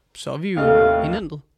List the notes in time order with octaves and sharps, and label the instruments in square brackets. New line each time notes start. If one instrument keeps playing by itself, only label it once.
[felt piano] D#2 A4 D#5 [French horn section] A2 C3 A3 [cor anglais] F5